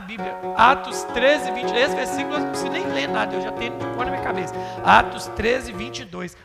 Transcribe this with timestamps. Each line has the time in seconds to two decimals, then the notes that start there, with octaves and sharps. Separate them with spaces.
0.18 F#3 F#4 A#4
0.43 F#3
0.67 F#3
0.90 F#3 E4 G#4
1.09 C#4 E4
1.15 F#3
1.27 B3 D#4
1.39 F#3
1.45 D#4 F#4
1.63 F#3 E4 G#4
1.81 E4 G#4
1.87 F#3
2.08 C#3 F#4
2.18 E4 G#4
2.36 C#3 F#4 A#4
2.54 E4 G#4
2.60 F#3
2.71 D#4 F#4
2.84 C#3
2.90 E4 G#4
3.08 F#3
3.33 F#3
3.57 A#2
3.80 A#2 C#4 E4
3.99 D#4 F#4
4.05 F#3
4.17 E4 G#4
4.29 F#3
4.34 F#4 A#4
4.53 F#3
4.77 A#2
5.01 F#3
5.26 A#2
5.49 A#2
5.74 A#2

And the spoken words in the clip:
Bíblia. Atos 13, 22. Esse versículo eu não preciso nem ler nada, eu já tenho de cor na minha cabeça. Atos 13, 22.